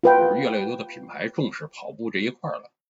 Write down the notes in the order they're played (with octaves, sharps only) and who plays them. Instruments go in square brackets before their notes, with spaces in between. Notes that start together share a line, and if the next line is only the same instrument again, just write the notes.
[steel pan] F4 B4 G5